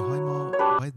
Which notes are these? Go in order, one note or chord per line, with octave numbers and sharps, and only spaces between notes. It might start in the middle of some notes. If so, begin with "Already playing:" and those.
Already playing: F#3 E4 C#5
C#5
G3 D4 B4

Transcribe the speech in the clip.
های ما باید